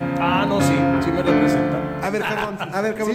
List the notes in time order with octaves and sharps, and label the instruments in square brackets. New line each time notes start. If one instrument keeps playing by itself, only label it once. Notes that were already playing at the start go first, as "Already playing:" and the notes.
Already playing: [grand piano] E2 C#3 F3
E2
C#3 F3
D2
D3 F3 A3 D4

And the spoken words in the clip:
Ah, no, sí, sí me representa. A ver, cabrón, a ver, cabrón.